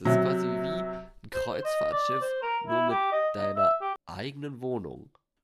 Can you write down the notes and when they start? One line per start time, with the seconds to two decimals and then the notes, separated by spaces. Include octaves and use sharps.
0.05 C3 F#3
1.34 C5
1.50 C5
1.65 D#5
1.92 D5
2.21 C5
2.42 A#4
2.67 E4
2.90 G4
3.12 D#5
3.38 D#5
3.56 E5
3.81 G4